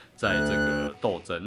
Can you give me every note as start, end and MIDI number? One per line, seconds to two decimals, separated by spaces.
0.23 0.87 38
0.23 0.87 90